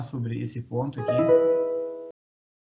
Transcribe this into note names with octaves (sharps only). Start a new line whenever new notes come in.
G#4
D#5
E4
B4